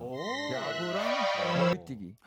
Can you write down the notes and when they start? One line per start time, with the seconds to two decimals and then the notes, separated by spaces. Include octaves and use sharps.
0.11 C6 A#6 B6
0.49 E5 F#6
0.90 D5 D#5 F5 G5 B5 C#6
1.33 F3 F4 C5 C#5 B5 E6